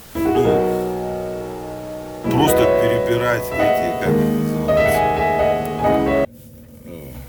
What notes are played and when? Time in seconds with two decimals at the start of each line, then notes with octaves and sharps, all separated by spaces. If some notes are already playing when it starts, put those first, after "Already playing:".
0.15 E4
0.25 F#4
0.35 G#4
0.45 B1 B2 F#3 F#4 A#4
2.24 C#2 B2 F#3 E4
2.36 F#4
2.47 B4 D#5
2.58 C#5 E5
3.52 E5
3.59 D#5 F#5
4.05 D#2 D#3 G#3
4.68 D#5
4.77 E5
4.86 F#5
4.94 E5 G#5
5.17 E5 G#5
5.39 D#5 F#5
5.79 G#5
5.84 C#2 C#3 E3 G#3 D#5 F#5
6.06 C#5 E5